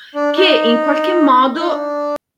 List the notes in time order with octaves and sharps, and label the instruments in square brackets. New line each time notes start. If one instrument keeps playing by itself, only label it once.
[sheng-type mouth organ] D4
D#4
D#4
D4